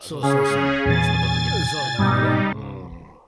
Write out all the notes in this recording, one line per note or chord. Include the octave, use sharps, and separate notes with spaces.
C#3 C#4 G#4
E2 A#2 E3 G#5 A6
G#2 B2 G3 D#4